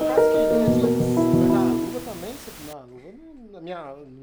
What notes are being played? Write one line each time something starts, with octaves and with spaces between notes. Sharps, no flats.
D#4
A#4
D#4
A#3
B2
A#4
B2
E4
B2
E4